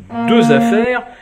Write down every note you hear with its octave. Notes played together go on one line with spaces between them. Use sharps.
A#3